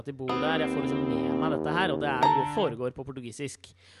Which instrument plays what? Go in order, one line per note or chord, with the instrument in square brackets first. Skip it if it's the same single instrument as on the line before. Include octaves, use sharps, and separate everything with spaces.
[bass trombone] D#2 [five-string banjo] B3 [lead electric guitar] C4
[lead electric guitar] D3 [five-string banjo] A4 A#5